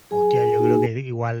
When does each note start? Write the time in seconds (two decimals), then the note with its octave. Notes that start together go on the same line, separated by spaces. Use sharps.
0.11 F#3 G#4 G#5
0.58 A#3 D#4 F#4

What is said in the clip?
Hostia, yo creo que igual...